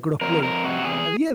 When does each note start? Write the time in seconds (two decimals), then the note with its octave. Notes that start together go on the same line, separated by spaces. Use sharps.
0.21 F2 A#4
0.43 F2 A#4
0.64 C3 F#4
0.85 E2 G#4